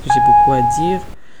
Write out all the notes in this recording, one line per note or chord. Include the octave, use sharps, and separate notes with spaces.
G#5